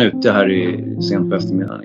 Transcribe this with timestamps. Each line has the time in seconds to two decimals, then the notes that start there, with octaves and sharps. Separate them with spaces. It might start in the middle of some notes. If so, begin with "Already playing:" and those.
0.13 C4
0.56 A2
0.97 F3
1.40 A2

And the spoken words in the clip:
ute här i, sent på eftermiddagen